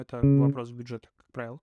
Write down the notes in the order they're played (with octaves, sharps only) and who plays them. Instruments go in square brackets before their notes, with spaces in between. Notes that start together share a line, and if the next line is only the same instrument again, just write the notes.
[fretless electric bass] C#3